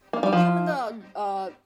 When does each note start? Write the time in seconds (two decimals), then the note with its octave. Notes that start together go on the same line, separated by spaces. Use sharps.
0.13 A#3
0.23 G3
0.33 F3